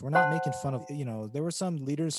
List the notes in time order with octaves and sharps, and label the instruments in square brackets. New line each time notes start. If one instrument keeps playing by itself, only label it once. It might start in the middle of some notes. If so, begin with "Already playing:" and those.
[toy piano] C5 F#5 A5 C6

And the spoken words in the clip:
we're not making fun of, you know, there were some leaders